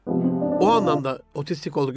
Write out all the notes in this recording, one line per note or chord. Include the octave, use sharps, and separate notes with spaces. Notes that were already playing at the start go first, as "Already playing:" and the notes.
C3 F3 G#3 B3
C4
D4
D4
D#4
F4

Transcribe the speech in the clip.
O anlamda otistik olduk.